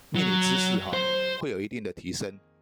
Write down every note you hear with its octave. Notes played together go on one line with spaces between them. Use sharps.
F#3
C5